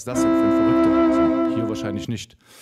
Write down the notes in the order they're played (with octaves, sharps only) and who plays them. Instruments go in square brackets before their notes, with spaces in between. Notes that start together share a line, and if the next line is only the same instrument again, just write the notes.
[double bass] C4 E4